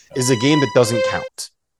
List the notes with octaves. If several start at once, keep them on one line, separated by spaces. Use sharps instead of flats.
B5
C5